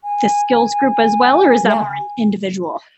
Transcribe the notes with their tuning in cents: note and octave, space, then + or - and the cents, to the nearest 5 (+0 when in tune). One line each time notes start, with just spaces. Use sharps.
G#5 -10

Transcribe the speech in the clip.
the skills group as well, or is that yeah. more individual?